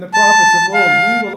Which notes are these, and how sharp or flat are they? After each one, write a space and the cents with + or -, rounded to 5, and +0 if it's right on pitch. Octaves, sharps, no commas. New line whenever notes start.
A5 -5
F5 +25